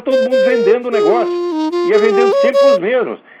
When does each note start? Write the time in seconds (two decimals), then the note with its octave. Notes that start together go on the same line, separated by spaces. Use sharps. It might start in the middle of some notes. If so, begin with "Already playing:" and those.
0.11 C5
0.30 C5
0.51 A#4
0.92 G#4
1.12 F4
1.52 D#4
1.71 F4
1.92 G#4
2.12 G4
2.32 C#5
2.53 C#5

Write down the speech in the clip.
todo mundo vendendo o negócio. E é vendendo sempre os mesmos.